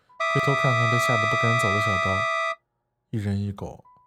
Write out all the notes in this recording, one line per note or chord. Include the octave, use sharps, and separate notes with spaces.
E5 D6 D#6